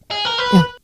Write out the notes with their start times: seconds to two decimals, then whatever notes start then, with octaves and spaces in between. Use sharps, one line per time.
0.11 G#4
0.25 A#4
0.38 B4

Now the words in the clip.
noh,